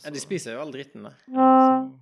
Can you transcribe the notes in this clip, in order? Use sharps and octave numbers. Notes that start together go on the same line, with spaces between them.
C4